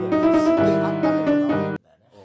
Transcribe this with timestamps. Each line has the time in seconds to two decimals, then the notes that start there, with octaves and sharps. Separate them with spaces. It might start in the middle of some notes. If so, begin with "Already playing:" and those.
Already playing: A2 F#3
0.12 D#4
0.23 E4
0.34 D#4
0.46 E4
0.57 G#2 D#3 G3 E4
1.03 D#4
1.27 D4
1.49 G#2 D#3 G3 D#4